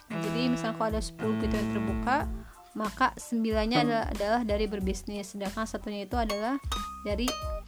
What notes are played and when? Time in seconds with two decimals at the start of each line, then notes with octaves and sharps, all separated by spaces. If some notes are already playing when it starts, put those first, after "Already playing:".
0.10 E3
1.18 A2
3.75 D#3 B3 D4 C#5 D#5
6.30 C#6
6.72 D#6
7.28 D#5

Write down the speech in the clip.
Jadi misalnya kalau ada 10 pintu yang terbuka maka 9 nya adalah, adalah dari berbisnis sedangkan satunya itu adalah dari